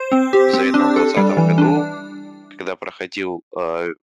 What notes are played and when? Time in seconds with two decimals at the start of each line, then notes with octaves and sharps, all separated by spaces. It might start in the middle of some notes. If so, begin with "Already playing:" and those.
Already playing: C5
0.12 C4
0.33 G4
0.53 C4
0.74 D4
0.96 A4
1.17 G3
1.37 E3
1.58 D4